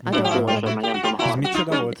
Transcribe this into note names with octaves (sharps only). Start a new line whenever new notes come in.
D4 E4
G4
E4 F#4
F4 G4
E4 F#4
G4
F#4
F4 G4
E4 F#4
F#4
D#4 F4
C#4 D#4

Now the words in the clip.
A így- meg nem tudom, Ez 30 micsoda volt?